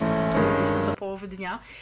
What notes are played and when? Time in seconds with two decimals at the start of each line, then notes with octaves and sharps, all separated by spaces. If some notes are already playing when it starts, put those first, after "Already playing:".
Already playing: A1 G#2 E3 A3 C#4
0.34 G2 D#3 G#3 C#4